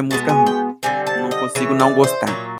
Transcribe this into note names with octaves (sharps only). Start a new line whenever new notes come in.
B2 G#3 B3 A5
G#5
G5
D3 G3 C4 G#5
A5
D#5
C#3 E3 C#5
D5
C5
A#2 F#3 A#3 C#5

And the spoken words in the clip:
música ruim. Não consigo não gostar.